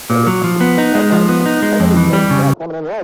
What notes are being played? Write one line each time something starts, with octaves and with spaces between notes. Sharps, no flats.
A#2
F#3
F3
B3
D#4
G#3
F3
B3
D#4
G#3
F2
E3
G3
C#3